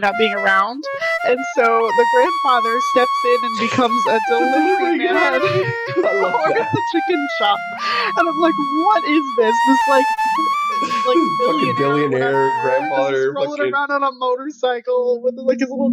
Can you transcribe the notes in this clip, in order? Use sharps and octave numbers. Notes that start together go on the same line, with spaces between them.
F5
E5
C#5
E5
F5
F5
A5
G5
C#6
A#5
C#6
C#6
A5
G5
E5
E5
D5
A#4
C#5
E5
F5
G5
A5
A#5
G5
F5
E5
F5
D6
C#6
A#5
A5
A5
C#6
D6
C#6
C#6
A#5
A5
G5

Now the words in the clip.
not being around, and so the grandfather steps in and becomes a delivery, man. For that. the chicken shop, and I'm like, what is this? This like, like This billionaire, billionaire grandfather rolling fucking- around on a motorcycle with like his little